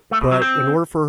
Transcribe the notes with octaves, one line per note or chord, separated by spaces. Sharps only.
A3
B2
F#3
C4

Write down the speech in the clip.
But in order for